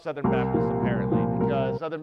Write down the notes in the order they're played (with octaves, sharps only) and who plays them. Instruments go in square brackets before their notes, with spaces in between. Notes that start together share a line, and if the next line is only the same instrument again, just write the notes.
[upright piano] C2 A#4
A#2 F3
C2
A#2 F3
C2 A#4